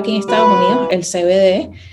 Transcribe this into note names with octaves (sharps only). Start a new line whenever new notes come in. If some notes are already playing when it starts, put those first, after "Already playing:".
Already playing: G3
F#3 B4
F#3
E3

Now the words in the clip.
aquí en Estados Unidos, el CBD